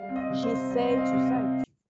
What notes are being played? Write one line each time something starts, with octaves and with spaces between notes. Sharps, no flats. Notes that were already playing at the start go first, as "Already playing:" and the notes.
Already playing: G3 F5
C4
D#5
C3
C5
C3
G3 D#5
C5
C4 D#5
F5
C3
D#5
C3